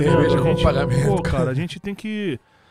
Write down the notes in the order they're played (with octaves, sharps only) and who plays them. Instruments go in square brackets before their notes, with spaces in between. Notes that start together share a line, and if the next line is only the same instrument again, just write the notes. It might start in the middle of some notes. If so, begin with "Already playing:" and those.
[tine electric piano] A1 D3 F3 B4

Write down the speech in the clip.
cerveja A como gente- pagamento. Pô, cara, a gente tem que.